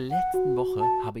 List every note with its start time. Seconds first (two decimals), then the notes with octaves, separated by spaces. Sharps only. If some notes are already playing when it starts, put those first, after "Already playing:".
0.11 F#5
0.34 F#4
0.80 A5